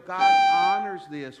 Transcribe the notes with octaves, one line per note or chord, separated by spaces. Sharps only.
G5